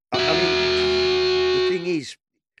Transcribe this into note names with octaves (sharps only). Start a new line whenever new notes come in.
F#4 E5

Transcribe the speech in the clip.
I, I mean, the thing is,